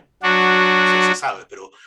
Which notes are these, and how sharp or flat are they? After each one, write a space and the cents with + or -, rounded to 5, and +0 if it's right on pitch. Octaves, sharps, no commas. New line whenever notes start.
F#3 +0 D4 +0 F#4 -10